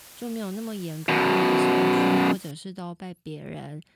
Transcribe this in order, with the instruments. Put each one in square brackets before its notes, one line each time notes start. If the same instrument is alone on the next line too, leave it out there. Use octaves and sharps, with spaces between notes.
[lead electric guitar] F#2 B2